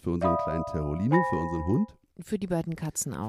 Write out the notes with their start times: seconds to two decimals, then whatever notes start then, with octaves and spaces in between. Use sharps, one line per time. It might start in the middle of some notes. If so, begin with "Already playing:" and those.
0.21 D5 E5 F5 B5 D#6
1.11 C5 G#5 B5 A#6